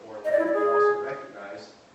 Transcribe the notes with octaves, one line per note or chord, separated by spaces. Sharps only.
D#5
D5
E4
D5
G#4